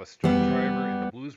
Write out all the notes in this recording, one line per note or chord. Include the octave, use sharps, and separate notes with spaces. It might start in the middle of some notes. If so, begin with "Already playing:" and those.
G3 B3